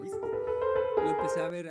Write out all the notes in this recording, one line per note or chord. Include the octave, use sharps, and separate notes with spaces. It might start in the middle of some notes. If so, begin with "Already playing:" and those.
Already playing: G4
A4
A#4
A4 B4
A4 B4
A#4 C5
A4 B4
G#4 A#4
A#4 C5